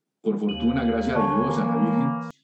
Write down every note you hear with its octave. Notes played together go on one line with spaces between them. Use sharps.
D#2 D#7 F#7
D3 A#4 C#5 G#5 A5 C#6
E3 A#3